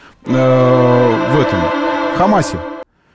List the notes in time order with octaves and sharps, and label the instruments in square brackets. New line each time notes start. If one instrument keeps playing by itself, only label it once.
[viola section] D4 E4 C5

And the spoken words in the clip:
э, в этом, в Хамасе.